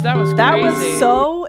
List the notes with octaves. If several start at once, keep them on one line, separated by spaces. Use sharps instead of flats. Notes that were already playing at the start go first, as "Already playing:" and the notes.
Already playing: D#3
D#3 G4
D4
G#4
B3 G4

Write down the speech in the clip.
that was that crazy. was so